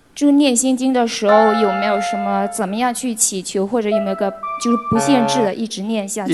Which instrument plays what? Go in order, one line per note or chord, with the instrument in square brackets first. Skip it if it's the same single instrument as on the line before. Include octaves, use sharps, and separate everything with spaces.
[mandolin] A4 [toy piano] C5 G#5 [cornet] F5
[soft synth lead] E5
D6
[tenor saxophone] C#3 [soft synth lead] A5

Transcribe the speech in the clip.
就念心经的时候，有没有什么怎么样去祈求，或者有没有个就是不限制的一直念下去？